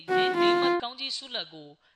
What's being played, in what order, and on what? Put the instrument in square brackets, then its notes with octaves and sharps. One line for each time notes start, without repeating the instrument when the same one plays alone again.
[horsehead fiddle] F#4
F4